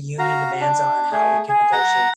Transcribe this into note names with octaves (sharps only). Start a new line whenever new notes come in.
F#4 F5 A#5
D4
A3 G#4
G#4
F#5 A#5